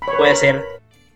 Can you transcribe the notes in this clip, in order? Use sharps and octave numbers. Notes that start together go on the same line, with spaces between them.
B5
C#5
B4
A#4
B5